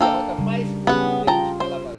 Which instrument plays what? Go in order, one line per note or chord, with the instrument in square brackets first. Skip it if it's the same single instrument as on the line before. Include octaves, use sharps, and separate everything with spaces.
[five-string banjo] A#3 A4 G5 [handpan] D4
[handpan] C#3 G3
[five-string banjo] B3 F#5 [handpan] C#4 G4 G#4
[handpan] F4 [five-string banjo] G5 A5 A#5
[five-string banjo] C5